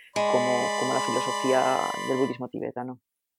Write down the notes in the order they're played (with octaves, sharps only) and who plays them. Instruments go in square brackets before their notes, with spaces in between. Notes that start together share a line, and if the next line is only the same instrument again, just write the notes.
[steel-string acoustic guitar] G#3 [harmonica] D5 B5 C6